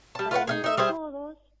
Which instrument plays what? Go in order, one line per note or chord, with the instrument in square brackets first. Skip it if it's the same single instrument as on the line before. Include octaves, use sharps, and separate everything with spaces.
[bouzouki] G3 A5
F4 B4 C#5 F#5
D#4 F4 G#4
D#4 E5
G3 G#4 C5 E5